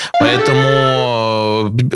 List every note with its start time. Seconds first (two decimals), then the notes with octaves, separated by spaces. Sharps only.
0.14 F5
0.20 D4
0.27 F#4
0.33 G4
0.39 A4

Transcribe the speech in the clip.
Поэтому,